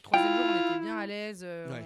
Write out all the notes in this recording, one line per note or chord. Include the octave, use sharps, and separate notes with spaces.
E4 F4 G5